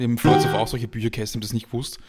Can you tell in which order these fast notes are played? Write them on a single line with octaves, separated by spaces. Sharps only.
D#3 F#4 G4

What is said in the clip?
Eben freut auf auch solche Bücherkästen, ich das nicht gewusst.